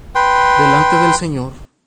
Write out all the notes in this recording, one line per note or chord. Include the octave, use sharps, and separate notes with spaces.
B4 G5 C6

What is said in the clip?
delante del Señor